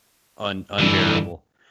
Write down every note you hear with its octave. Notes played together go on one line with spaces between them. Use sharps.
G2 D3 E3 D5 E7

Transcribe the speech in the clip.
un, unbearable,